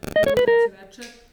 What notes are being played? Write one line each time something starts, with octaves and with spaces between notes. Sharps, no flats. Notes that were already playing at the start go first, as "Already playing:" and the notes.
D#5
C#5
B4
A#4